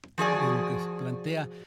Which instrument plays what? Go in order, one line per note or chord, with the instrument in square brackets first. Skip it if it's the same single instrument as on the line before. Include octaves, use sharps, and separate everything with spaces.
[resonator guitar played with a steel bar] F3 F#4 G#4 D5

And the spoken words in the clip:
de lo que se plantea